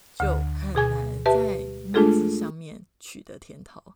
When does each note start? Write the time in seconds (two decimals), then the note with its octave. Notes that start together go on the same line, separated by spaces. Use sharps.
0.20 D2 D3
0.75 B2 G#4 G#5 G#6
1.26 G4 B4 E5 A5
1.94 G#3 A3 D4 F4 G#4 A4